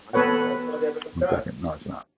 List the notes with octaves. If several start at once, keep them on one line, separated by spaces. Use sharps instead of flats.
B3 A4 B4 C#5 F#5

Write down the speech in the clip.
That's why they're One second. No, it's not.